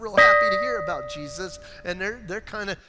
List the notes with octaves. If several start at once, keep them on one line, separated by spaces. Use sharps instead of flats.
D5 D#6 A#6 B6